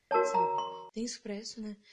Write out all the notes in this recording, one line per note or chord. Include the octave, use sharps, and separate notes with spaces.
F#4 A#4 C#5 A5
A#5
C6